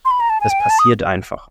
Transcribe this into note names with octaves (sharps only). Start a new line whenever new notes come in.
C6
B5
A#5
A5
G#5
G5
G#5
A5
D#6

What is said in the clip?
Das passiert einfach.